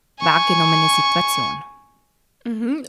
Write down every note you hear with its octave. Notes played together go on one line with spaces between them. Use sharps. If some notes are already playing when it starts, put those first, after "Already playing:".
G#5 C#6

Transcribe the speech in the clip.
wahrgenommene Situation. Mhm.